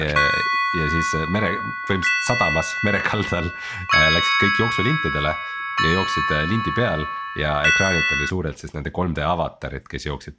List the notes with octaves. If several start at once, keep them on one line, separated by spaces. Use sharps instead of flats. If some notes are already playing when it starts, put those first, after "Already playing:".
C#6 F#6 B6
F#6 B6 E7
C#6 E6 G#6 C#7
C#6 E6 A6
F#6 B6 E7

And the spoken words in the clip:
ja, ja siis mere, põhimõtteliselt sadamas merekaldal läksid kõik jooksulintidele ja jooksid äh, lindi peal ja ekraanilt oli suurelt siis nende 3D avatarid, kes jooksid